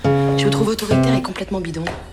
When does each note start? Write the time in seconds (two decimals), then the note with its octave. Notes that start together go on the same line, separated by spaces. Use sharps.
0.04 C#3
0.91 C3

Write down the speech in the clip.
Je vous trouve autoritaire et complètement bidon.